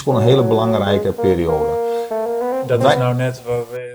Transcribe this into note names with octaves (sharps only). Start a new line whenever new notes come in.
F#3
G#3
A#3
A#3
A3
A#3
B3
C4
C4
B3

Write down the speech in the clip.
gewoon een hele belangrijke periode. Dat Wij- is nou net waar we.